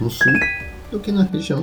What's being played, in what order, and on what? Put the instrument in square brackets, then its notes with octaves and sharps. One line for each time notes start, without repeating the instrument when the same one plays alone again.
[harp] G#6
E7
D#7
B6